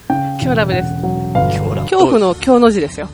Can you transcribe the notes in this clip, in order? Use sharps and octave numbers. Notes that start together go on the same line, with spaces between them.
C#3 G5
E1
E1 F#5
F#3
G1 F5